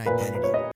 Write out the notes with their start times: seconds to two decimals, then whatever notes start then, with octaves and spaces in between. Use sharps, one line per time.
0.06 A#2 A#3 B4
0.35 B4
0.44 C#5
0.54 D#5